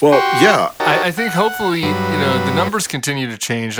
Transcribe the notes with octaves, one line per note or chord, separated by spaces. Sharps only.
F#4 G4 G5 C6 C#6
D#4 F#4 G4 A#4 C#5 A5
F#5
G2 F#3 B4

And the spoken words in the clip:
Well, yeah, I, I think hopefully, you know, the numbers continue to change.